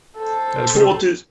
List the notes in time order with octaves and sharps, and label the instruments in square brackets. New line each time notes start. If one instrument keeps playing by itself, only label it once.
[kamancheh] A4 C5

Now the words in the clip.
Ja, det beror- 2000...